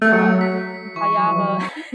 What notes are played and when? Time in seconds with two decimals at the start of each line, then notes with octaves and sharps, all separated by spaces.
0.02 A3
0.13 F#3 C#7
0.41 B6
0.96 E3 C#6
1.17 F#3
1.26 E3
1.36 F#3